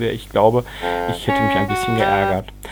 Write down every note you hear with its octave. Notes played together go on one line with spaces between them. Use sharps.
F2
C#4
F#4
G3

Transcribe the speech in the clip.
wäre, ich glaube, ich hätte mich ein bisschen geärgert.